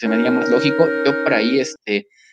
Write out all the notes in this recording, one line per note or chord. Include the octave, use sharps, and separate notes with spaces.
C#4 D#4 A#4